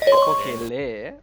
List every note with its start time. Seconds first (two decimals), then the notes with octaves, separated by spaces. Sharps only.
0.02 D#5
0.07 C#5
0.12 C6
0.17 C#5
0.22 C#6